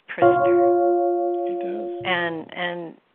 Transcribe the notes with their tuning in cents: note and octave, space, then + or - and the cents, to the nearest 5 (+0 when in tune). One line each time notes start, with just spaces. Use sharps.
F4 +0 C#5 +0 F5 +0